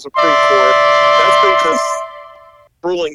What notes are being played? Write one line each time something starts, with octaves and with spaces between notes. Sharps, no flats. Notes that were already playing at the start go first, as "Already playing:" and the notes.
D5 E5 C6